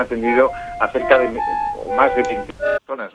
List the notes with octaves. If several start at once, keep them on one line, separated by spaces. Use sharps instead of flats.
B4 G#5
F5
F4 E5
G#5 A5
B4 G5
G#4 D5 D#5 F#6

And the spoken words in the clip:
atendido a cerca de o más de 20 personas,